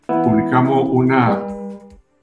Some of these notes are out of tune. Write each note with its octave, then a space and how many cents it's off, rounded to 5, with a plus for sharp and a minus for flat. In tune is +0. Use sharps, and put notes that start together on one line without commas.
E3 +0 B3 +0 E4 +0
G3 +40 B4 -40